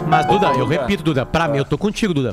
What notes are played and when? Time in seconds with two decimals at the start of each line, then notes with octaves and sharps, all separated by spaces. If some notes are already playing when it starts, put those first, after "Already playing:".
Already playing: D2 D3 F3
0.12 F#5
0.29 G#5
0.46 B5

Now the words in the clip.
Mas, Duda, Ô, eu Duda. repito, Duda, pra mim, eu tô contigo, Duda.